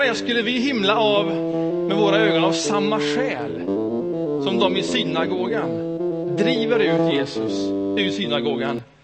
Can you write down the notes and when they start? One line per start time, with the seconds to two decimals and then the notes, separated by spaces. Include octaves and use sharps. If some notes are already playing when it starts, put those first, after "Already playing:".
0.04 D3
0.17 G2
0.29 F2
0.41 E2
0.53 F2
0.66 A2
0.79 C#3
0.91 D3
1.03 C#3
1.15 E3
1.52 E3
1.71 F3
1.90 E3
2.64 D3
3.39 D3
3.48 E2
3.58 F2
3.67 G2
3.76 A2
3.88 A#2
4.01 F3
4.13 E3
4.25 D3
4.38 C#3
4.50 A#2
4.63 F2
4.75 E2
4.87 F2
4.96 E2
5.04 F2
5.17 F2
5.25 G2
5.37 A#2
5.50 D3
5.62 E3
5.99 F3
6.12 E3
6.24 F3
6.36 E3
6.55 D3
6.74 D3
6.86 E3
6.98 E3
7.11 C#3
7.35 A2
7.48 G2
8.23 A#2